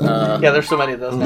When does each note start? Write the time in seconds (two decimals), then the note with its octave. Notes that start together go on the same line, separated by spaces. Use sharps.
0.01 D3 F3 G#3 D#4 F#4
0.68 A5 C6